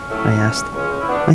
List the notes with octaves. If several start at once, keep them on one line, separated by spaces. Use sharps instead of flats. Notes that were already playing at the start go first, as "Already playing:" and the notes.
Already playing: C#4
A2 F#3 A3
C#2 C#3 G#3 C#4
C#4
E4
B3 D4